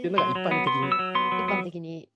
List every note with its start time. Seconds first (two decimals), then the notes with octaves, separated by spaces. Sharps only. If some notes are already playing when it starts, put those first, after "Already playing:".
0.18 F#3 C6
0.35 F#3
0.51 B3
0.67 B3 C6
0.83 F#3
0.92 E6
0.99 F#3
1.15 B3 C6
1.32 F#3
1.48 B3